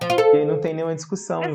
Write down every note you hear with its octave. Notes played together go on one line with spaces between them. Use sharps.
F3
F4
A4